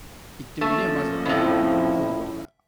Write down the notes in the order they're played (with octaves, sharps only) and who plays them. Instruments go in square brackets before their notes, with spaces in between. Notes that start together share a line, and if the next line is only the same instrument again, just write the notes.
[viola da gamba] F3 A#3 C#4 [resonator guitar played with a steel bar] A3
[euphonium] F2 [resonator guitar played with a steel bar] A2 C#3 [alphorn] E4